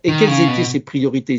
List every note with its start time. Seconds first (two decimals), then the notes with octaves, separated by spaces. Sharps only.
0.08 D#3
0.28 C#3
0.48 B2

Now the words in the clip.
Et quelles étaient ses priorités?